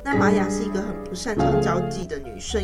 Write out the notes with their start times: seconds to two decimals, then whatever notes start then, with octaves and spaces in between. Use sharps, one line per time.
0.11 G2 G3 G#4 B6
1.36 C#3 F3 A3 G#4 F5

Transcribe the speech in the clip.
那玛雅是一个很不擅长交际的女生。